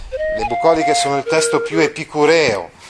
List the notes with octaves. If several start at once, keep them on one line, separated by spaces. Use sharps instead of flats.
C5
D#5
G#5
F5
F5
A#4
G#4